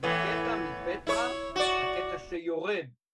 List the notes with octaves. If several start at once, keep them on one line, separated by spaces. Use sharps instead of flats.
A2 E3 B3
E4 C#5
F#4 D5